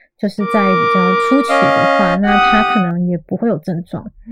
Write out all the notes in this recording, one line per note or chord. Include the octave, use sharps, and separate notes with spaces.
A#4 D6
C#4 D#5 F5
G4 F#5 D#6